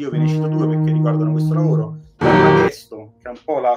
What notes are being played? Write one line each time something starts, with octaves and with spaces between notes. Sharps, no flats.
D#3
F2 A#2 D#3 F#3 F#4 G4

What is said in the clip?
Io ve ne cito due perché riguardano questo lavoro l'Almagesto, che è un po' la